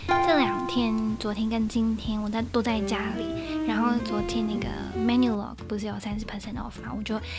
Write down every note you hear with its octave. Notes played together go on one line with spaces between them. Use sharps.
F4 G5
G3
E4
D#4
A3
F4
G3
F#4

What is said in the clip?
这两天，昨天跟今天，我在都在家里。然后昨天那个 Menulog 不是有三十 percent off 嘛，我就